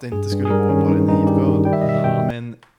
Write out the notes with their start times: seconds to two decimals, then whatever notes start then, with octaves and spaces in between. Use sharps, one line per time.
0.12 G2 G#4
0.32 G2
0.45 G#4
0.50 G3 A#4
0.69 D#3 C#4
0.89 G2 D#4
1.08 G2 D#4
1.27 G3 G4
1.47 D#3
1.65 G3 G5
1.73 E5
1.81 D#5
1.85 B2 E5
2.04 B2 G5